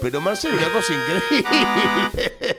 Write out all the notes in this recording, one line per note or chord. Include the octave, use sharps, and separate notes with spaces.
G5
A#4 D#6 G6 G#6
G#3 B3 F#5 A#5 B5 D6